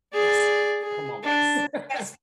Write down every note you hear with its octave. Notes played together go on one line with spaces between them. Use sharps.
G#4 D5
G#4
D4